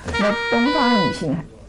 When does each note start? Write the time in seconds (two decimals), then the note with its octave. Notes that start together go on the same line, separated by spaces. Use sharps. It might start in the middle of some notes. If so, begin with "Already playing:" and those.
0.14 A#4
0.21 G4
0.30 A#4
0.65 B4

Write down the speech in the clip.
那东方的女性